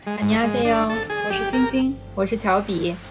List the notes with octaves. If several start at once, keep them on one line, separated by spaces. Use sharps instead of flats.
G#3
G#2
G#3
D4
A4
G#4
G4
A#4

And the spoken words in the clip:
안녕하세요， 我是晶晶，我是乔比。